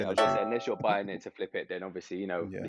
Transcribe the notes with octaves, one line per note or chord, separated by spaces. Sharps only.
D4 G4 C#5 E5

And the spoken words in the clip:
I in was a gonna say unless you're buying it to flip it, then obviously you know Yeah.